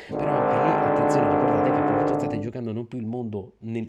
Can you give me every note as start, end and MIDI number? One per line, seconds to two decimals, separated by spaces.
0.10 2.46 32
0.10 2.46 50